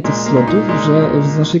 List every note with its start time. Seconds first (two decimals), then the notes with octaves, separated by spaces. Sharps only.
0.04 A#2 G#3
0.26 A#3
0.36 A#2
0.48 D#4
0.69 A#2 G#3
1.01 A#2